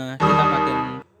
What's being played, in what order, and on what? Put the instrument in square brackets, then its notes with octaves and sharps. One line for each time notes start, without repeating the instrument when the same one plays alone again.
[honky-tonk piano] D#2 G3 D#6